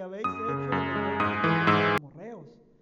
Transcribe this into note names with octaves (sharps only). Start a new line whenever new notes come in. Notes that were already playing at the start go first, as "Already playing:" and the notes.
F#2 D#6
C#3
F#2
G#3
G#2 D#6
E3
G#2 E6